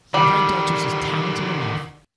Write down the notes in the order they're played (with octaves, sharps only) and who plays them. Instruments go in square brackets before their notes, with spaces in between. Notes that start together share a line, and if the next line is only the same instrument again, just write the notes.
[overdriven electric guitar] D3 D#3 [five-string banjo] G3